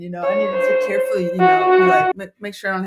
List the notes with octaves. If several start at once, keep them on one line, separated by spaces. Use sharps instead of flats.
C#5
C5
F#4
F#4